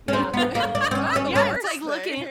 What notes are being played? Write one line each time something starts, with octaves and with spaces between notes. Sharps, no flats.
C#4
C4
B3
A#3
D4
C4
C#4
C#4
C#4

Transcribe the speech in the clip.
Yeah, It's not the yeah. It's like thing.